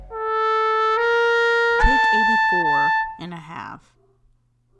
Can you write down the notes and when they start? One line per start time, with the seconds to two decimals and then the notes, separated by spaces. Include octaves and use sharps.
0.13 A4
0.97 A#4
1.81 A5
2.64 A5